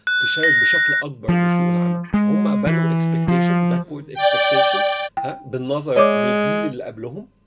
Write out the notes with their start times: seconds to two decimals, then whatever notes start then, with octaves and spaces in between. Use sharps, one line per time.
0.07 F#6
0.43 A#6
1.29 F3
2.14 G#3
2.67 E3
3.28 F3
4.14 D5 G5
5.17 G5
5.96 G#3 C#5 D5 D6